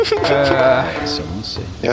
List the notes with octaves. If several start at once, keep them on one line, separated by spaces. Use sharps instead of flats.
F3
E3
F3
E3
D3